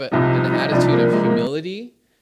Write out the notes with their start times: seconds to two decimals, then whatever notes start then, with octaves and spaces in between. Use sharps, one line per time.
0.11 C2 C3 F3 D#4
0.52 D#4
0.72 C2 C3 F3 D4
0.92 A#3
1.13 G#3
1.25 A#3